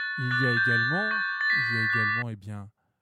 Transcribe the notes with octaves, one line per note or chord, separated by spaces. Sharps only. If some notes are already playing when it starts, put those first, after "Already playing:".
Already playing: C#6 F#6 A6
D6 F#6 A6
A6
G6
A6
C#6 G6 A6
A6
B6
D6 F#6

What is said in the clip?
il y a également, il y a également, eh bien,